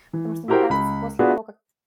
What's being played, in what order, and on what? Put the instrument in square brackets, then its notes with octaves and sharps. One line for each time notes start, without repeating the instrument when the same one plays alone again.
[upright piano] E3
E4 F#4 G4 A#4 C5 G5
C#2 B5
B3 D4 F4 F#4 G#4 B4